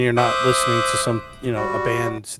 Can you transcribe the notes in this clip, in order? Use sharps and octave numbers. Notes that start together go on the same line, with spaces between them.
C5 E5 D6 D#6 F#6 G6
G3 F#4